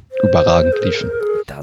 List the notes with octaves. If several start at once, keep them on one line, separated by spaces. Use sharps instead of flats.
C5
G#4
A#4
G#4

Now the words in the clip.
überragend liefen. Da